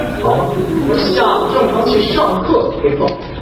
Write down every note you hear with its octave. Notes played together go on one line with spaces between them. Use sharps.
G#4
F#4
E4
C#4
C#4
F#4
G#4